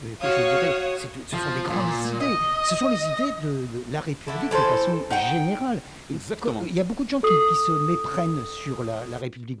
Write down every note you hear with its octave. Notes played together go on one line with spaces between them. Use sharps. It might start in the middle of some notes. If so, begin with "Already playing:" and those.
F#4 C#5 F5 D#6
F3
A#2
D#5
D3 E4 A4
E3 A4 A#4 C5
D#4 F#5 G5
A4 D#6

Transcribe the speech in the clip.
je dirais, c'est- ce sont des grandes idées. Ce sont les idées de, de la République de façon générale. Exactement. Il y a beaucoup de gens qui, qui se méprennent sur la, la République.